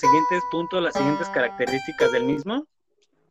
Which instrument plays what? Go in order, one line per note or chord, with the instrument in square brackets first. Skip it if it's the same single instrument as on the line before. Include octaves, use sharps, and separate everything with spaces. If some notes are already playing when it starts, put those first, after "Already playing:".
[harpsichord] B4
G3
G5
A#4